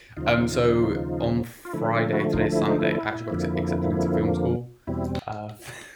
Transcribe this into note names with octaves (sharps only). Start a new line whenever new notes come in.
D#2 C#3 F3 D#4 F4
F4
D3 F3 A3 E4
E4
E4 F#4
D#4 F4
E4
D#4
E4
F2 D3 F3 A#3
E2 B2 G3 C4 E4